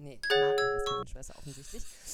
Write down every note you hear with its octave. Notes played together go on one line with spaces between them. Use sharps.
G#6
G#4 C#5 F#5 F#6 A6
E6 G#6
C#6 E6